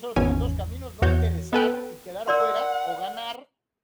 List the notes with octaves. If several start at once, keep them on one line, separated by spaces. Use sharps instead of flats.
G#1 E2 C#4 G#5
E2 F#4 C#5 G6
B3 A4 B4 G5
A#4 D5 F#5 C6